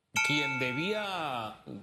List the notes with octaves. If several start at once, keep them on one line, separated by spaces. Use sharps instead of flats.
A5 F6 C#7 D7 E7 G7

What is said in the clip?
quien debía